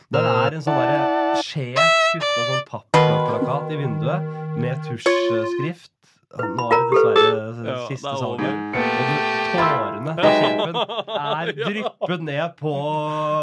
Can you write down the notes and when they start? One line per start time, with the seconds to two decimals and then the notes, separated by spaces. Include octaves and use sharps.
0.14 A#2 A#4 C5 E6 F6
0.67 E4 D5 F#5 A5
1.76 E5
2.21 D5
2.94 B2 D#3 B4 C6
5.06 F4 C#5
6.39 E4 B4
6.59 B5
6.71 F4 A#4 A#5
6.92 G4 A4 B4
7.16 G#4 A4
8.39 G#2
8.73 A#2 A3 B3 G4 C#7
9.58 E4 F4 B5 C6 E6
10.23 F#3 G#3 D#4 G4 B4 E5 G5